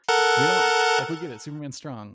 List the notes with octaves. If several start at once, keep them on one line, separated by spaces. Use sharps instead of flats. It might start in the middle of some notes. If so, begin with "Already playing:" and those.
A4 A#4 F#5